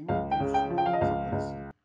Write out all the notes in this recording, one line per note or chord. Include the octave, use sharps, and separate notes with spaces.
C#2 F5
G5
C#3
G5
F3
G5
F5
D#5
C#2 F5
C#2